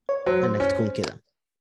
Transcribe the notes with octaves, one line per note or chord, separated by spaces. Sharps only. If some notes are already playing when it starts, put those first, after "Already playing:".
C#5
F#3 C5
C5
C#4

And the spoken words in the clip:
إنك تكون كذا